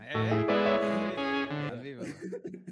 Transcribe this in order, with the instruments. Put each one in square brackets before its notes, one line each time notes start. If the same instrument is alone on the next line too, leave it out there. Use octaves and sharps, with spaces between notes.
[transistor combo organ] A2 [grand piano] F#4 A4
[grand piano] E4 G#4
[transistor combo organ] G#3 B3 E4 [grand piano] B4 D5
[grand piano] C#5 E5
[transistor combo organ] G#3
C#4 G#4
D3